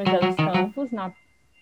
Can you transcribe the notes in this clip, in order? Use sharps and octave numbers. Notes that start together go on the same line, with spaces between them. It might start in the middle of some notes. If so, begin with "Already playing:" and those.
F#3
F#3
D#3
F#3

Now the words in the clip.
José dos Campos, na